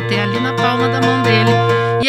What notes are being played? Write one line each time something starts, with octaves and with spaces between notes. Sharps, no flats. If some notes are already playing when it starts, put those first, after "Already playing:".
Already playing: A#2
A#3 F4
A#2
A#3 F4
A#2
A#3 F4
A#2
A#3 F4
A#2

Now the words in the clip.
ter ali na palma da mão dele e